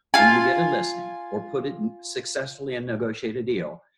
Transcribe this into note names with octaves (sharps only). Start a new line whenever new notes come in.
F4 G#5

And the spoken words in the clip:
when you get a listing or put it successfully and negotiate a deal,